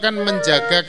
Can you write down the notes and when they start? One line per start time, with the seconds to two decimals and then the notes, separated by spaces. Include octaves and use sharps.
0.16 G#4 D5
0.25 B4 D#5
0.35 A#4 D5
0.53 F5